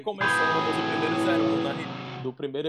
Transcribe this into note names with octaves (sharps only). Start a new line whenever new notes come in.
A2 C3 E3 F#3 G#4 B5 G6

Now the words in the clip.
começamos o primeiro 01 na do primeiro